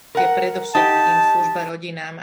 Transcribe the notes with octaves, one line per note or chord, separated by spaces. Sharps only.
A#4 F#5
D#4 G4 A5